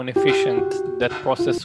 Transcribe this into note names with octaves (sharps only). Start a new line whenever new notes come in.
G4
F#4
F4